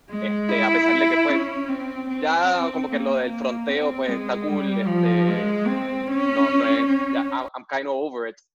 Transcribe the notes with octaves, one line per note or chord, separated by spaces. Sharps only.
G#3
E4
C#4
C4
C4
A#3
A#3
C4
G#3
G3
F3
G#3
C4
C#4
C#4